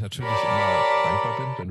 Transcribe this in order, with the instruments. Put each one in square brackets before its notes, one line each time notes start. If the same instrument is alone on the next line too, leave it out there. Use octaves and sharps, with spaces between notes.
[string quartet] G4 A#4 C#5 D5 A5 B5